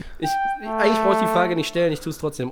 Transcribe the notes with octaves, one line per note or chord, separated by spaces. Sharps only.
G5
A3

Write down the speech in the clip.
Ich, eigentlich brauche ich die Frage nicht stellen, ich tue es trotzdem.